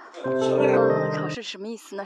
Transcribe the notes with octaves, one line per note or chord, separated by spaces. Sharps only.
C3 C5
A4
G3 D4 A#4
C5
D#3 D#5